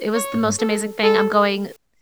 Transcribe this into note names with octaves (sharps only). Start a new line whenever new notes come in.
C#5
A4
A4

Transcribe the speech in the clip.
It was the Mhm. most amazing thing. I'm going